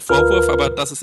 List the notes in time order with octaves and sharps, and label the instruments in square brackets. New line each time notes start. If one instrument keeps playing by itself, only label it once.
[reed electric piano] D2 F4 A#4 B4 F6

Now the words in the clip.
Vorwurf, aber dass es